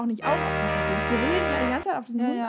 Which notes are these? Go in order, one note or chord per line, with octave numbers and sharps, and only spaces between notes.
D#2 D#3 G3 D#5
D5
D5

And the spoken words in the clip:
auch nicht auf auf den Videos. Die reden ja die ganze Zeit auf diesen ja, Hund ja.